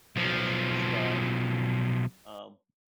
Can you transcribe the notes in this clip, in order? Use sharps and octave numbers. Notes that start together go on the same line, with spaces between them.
B1 F3